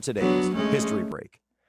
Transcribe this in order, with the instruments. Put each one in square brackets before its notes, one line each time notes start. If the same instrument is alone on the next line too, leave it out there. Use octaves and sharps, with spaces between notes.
[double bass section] F#3 [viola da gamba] B3 D4
[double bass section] G#3 [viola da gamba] A3 C#4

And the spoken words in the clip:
today's history break.